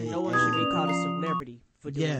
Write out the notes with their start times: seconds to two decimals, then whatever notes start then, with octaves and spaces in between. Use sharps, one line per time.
0.06 E4 G#5
0.33 C4 D#4 G4 A5 D#6 G#6
0.53 A#3 C#4 B4 D5 F7
0.73 F3 F4
0.85 F5 A#5 C7
1.26 C#6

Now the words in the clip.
And no one should be called a celebrity for doing Yeah.